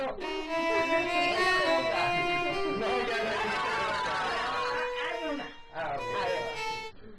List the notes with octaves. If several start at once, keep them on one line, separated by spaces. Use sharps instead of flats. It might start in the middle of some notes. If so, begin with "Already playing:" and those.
D#4
E4
F4
F#4
E4
F4
G4
G4
G#4
A4
A4
A#4
B4
A#4
B4
A#4
A4